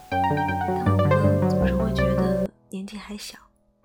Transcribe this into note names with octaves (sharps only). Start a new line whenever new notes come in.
F#2 G5
A#5
D3
G5
F#2 G5
F#5
F#3
G2 D5
D5
D3
C5
G2
F#3
C2
C3
C2 D5
F#3